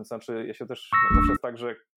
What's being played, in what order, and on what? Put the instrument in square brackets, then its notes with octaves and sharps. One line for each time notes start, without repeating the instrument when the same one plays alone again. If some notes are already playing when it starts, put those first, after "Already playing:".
[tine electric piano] C#6 E6 A#6
[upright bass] D#2 D4